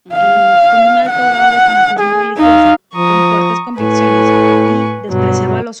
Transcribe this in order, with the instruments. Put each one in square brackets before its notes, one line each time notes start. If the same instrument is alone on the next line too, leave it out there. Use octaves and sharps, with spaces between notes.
[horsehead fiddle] F5
F#5
G#4
D#4 F5
[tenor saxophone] F3 [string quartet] A#5 C#6 D#6
[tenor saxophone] A2 [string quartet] B4 G#5 C#6
[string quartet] G2 B2 F#3